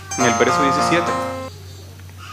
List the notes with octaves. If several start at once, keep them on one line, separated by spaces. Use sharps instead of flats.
G5
A#2 F5
F3
A#2
C4